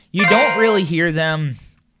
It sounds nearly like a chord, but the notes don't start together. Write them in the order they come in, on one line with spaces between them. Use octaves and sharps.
D5 F5 C5 A#4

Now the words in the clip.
You don't really hear them